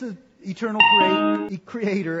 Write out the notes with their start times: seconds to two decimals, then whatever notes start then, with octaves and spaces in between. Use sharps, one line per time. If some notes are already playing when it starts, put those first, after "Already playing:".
0.80 A#5
1.01 G#3 D#4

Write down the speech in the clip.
the eternal creator